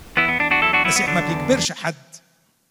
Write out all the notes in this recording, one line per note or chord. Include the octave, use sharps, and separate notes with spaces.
E2 B3 E4
B3
E2 D4
D4 F#4
F#3 E4 A4
D4 F#4
F#3 B3 E4
B3
D3 D4
E2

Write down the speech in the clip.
المسيح ما بيجبرش حد.